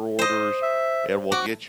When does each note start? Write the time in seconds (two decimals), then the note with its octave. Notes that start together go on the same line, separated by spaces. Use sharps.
0.19 C5 D#5
0.62 E5
1.32 F#4 D6